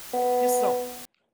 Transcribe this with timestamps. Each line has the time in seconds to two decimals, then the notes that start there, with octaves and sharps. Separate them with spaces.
0.13 B3